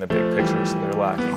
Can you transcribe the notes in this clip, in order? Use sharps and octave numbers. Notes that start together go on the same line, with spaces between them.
F3 A3
E3 G3
B3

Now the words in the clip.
the big picture, so they're lacking